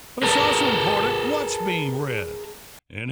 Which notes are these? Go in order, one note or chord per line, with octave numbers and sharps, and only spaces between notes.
G#4 A#4 B4 A5 A#5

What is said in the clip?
But it's also important what's being read. And